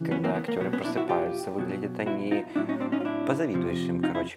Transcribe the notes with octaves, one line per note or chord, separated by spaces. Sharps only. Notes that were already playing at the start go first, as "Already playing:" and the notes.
Already playing: C#3 E3
B3 C#4
A#3 C4
B3
A#3
B2 F#3 B3
B3 C#4
D4 E4
E4 F#4
F4 G4
B2 F#3
E4 F#4
D#4 F4
A2 F#3 D4 E4
C#4 D#4
C4 D4
C#4 D#4
F4
D4 E4
C3 F3
D#4 F4
E4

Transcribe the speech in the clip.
когда актеры просыпаются, выглядят они позавидуешь им, короче,